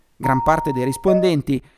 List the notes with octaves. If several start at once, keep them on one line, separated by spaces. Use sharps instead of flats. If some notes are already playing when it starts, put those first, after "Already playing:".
A#5
D#5